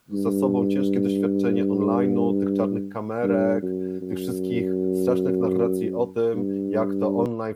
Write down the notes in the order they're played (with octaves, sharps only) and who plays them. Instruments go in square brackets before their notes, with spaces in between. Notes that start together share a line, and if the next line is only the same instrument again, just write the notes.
[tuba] G2
G2
F#2
F#2
G2